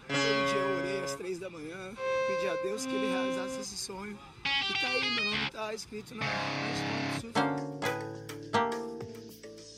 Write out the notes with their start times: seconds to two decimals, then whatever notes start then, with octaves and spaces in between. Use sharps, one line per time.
0.09 C#3 C#4
1.98 C5
2.77 C4
4.46 C#4
4.62 G4
4.75 G4
4.87 G4
5.03 G#4
5.19 D#5
5.32 C#2
6.22 G#2 C#3
7.35 D3 A#3 C#4 F#4 C5 F5
7.82 A2 G#4 B4
8.53 A3 A#3 G4